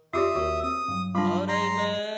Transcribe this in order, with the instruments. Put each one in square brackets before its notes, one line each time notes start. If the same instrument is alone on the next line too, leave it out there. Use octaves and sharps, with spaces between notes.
[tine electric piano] F2 C6 [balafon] F4 G4 D5 [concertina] E5 D#6
[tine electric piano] D#2 A#4 [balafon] F#4
[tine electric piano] C4 [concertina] D#6
[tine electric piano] G2 F#3
[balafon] G3 D4 [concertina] F4 B5
[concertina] A#5 C6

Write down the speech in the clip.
ဘောရိမေ